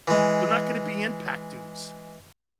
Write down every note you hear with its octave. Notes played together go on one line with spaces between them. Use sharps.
E3 G#3